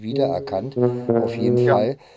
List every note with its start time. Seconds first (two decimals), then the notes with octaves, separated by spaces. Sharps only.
0.11 C#3
0.76 B2
1.08 A#2
1.41 B2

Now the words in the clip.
wiedererkannt, auf jeden ja. Fall.